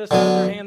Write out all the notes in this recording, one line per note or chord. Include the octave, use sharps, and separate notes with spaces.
D3 F#3 B3